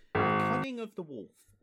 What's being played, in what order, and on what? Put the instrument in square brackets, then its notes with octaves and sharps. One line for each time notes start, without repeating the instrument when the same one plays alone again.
[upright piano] G#1